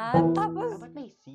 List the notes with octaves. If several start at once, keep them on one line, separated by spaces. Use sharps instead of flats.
E3